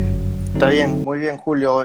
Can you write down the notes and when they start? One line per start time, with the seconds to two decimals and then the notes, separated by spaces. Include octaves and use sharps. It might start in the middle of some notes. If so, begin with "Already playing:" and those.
Already playing: G1 F#2 F#3
0.54 D3 F#3 C4 D#4 A4